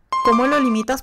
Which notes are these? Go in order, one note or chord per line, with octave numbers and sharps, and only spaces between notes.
C6
C6
D6
D6